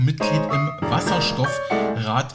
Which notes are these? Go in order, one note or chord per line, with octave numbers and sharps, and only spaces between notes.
G#3 D#4 C5 C#5 A#5 D#7
E5 C#6 D#6 C7
E1 D4 A#5
E1 C#2 A#3 D5 A#5 G6
C#5 D5 C#6 G6
C2 G#3 A3 D5 F#5 C#7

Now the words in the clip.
Mitglied im Wasserstoffrat